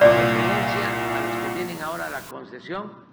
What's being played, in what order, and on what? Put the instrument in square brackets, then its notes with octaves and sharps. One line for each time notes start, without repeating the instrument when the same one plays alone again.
[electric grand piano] C2 A#2 [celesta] D5